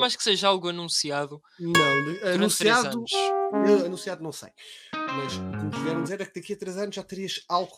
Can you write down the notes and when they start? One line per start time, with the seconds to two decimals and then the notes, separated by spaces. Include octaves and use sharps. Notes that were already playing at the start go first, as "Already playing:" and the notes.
1.75 C#5
3.13 G4 F5
3.52 G#3 C#4
4.94 D#4
5.08 C4 C5
5.27 B1 F#2
5.53 G#2
5.73 C#3 A#3